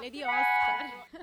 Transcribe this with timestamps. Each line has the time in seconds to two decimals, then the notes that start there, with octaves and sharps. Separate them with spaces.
0.24 F#5
0.28 B5
0.32 G#5